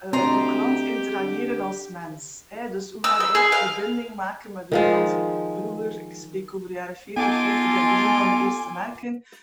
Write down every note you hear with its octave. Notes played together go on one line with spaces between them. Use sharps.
D2 C4 G4 D5 D#5 A#5 C6
D3
E6
E6
G#4
F5
D#3 F3 G#3
B3 D#4 F4 A4 G#5 D6